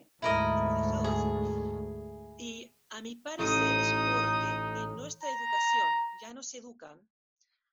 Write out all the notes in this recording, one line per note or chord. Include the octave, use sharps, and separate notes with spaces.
D2 G#2 E4 A#4 D#5
G#4
A1 A2 D#4 D#6
A#5